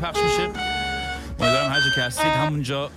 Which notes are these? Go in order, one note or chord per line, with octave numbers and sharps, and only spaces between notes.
G#4
F#5
E5
G6
D#4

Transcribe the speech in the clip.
پخش میشه. امیدوارم هر جا که هستید همونجا